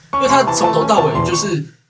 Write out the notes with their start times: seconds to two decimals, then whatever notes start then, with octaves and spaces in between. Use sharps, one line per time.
0.13 C#4 C#6
0.25 C#6
0.29 C3 C6
0.47 E3 A5
0.64 A3 A5
0.81 C#4 G#5
0.98 C3 A5
1.15 E2 C6
1.32 C#6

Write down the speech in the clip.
因为他从头到尾就是